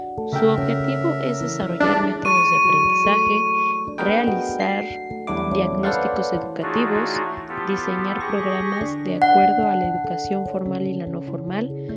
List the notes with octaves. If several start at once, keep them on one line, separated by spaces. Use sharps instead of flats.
C#3 A#4 E5 G5
D4
C#6 D#7
B3 G#4 A#4 B4 D#5 G5
C7
E2 F#3 G3 D4 E4 D6
A4 B4 C5 D5 F5 F#5
A3 D4 D#4 F4 F#4 G#4
B3 F4 G4 A4
G4 G#4 C#6 A#6
F#5